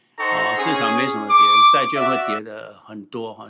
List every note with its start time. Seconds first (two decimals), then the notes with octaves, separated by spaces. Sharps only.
0.19 D#4 A4 C5 F#5 A#5 C#6
0.59 C#4 G#4
1.30 C#6 D6
1.97 F#4 D5 E5